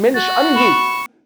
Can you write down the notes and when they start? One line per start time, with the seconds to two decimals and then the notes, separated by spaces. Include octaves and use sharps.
0.14 F#4 A6
0.56 B5 C#6 E7